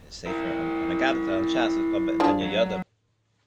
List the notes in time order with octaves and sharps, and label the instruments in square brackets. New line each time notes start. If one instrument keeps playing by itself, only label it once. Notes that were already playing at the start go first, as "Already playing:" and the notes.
[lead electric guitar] E4 A#4
[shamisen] F3 D4 G#4
[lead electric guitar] F#3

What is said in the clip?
his Sefer on on Agadata on Shas. It's called Ben Yada.